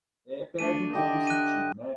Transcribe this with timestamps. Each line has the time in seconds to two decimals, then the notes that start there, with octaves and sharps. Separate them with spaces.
0.59 A3 D4 D#7
0.94 D3 D4 G4 D#5 E5
1.27 F#6 D#7